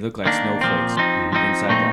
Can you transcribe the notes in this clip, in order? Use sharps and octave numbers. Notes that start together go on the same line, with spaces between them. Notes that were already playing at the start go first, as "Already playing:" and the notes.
D#3 A#3 D4
A#2 F3 C4
F3 C4 D#4
F3 C4 D#4
A#2 A3 C4 D#4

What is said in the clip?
look like snowflakes mm-hmm. inside the